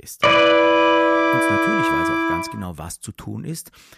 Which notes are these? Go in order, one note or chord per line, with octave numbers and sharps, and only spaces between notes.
E4 B4 D5 D6